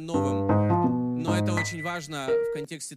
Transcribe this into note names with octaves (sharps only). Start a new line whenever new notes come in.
G2
G#2
F3
B2
G#2
B6
A#4